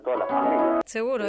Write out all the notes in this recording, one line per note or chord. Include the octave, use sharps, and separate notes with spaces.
B4 C#5
B3 C#4 E5
A4 C#5 D#5 F#5
E4 D#5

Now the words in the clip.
toda la familia. Seguro,